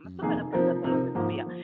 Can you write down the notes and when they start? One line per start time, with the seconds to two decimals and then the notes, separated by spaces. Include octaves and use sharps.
0.22 F1 F2 D#3 A#3 G#4
0.53 C3 F3 C4 D#4 A#4
0.84 C3 F3 C4 D#4 A#4
1.15 G#2 F3 A#3
1.46 F3